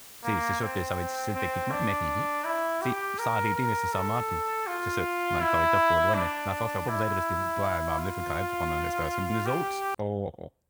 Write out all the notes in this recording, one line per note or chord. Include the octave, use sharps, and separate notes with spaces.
A#3
C4
C4
D4
E4
G4
A#4
A#4
A4
F4
E4
D4
E4
F4
G4